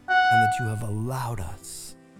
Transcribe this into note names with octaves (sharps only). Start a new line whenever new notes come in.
F#5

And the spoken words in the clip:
and that you have allowed us